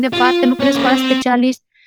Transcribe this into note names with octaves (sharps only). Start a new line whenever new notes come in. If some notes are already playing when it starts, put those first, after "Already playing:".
F4
C#4
A#3
C4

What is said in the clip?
departe, lucrezi cu alți specialiști.